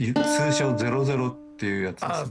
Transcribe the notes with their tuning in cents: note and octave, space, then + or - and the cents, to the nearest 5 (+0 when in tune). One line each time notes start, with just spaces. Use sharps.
D4 +25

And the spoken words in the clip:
通称ゼロゼロっていうやつですね。